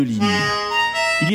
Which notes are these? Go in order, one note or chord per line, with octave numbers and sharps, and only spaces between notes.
G#3
A#5
E5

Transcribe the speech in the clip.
ligne. Il y